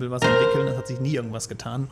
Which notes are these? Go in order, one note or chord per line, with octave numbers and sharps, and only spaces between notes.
A#4 C5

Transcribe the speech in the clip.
will was entwickeln. Es hat sich nie irgendwas getan.